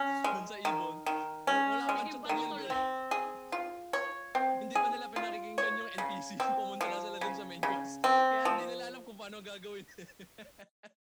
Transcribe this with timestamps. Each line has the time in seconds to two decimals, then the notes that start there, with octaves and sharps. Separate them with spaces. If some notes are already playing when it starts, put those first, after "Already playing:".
Already playing: C#4
0.24 G#3
0.65 D#3
1.06 D#3
1.47 C#4
1.89 G#3
2.29 D#3
2.70 C4
3.11 G#4
3.52 F4
3.93 C#5
4.35 C4
4.75 G#4
5.16 F4
5.58 C#5
5.98 C#3
6.40 C4
6.81 F3
7.21 C#3
7.63 C#3
8.04 C4
8.45 F3